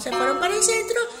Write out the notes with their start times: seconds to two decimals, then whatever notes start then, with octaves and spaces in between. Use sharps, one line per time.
0.12 F#4 F5 A#5 D6 E6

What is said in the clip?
se fueron para el centro,